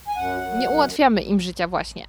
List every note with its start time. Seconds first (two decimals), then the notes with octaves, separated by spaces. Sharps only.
0.08 G#5
0.17 F#2 F#5
0.40 F#2
0.63 F#2